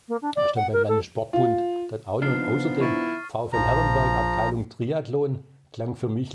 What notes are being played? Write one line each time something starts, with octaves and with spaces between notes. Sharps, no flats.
A#3
D4
D5
F#5
A#4
A4
F4
F3 B3 D4 D#4 F4 F6 C7
E4 C#6 A6
A#1 F3 A#5